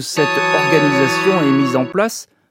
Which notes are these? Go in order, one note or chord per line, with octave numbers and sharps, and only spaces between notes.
E3 F#3 C#5 A5 D#6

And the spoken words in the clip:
cette organisation est mise en place,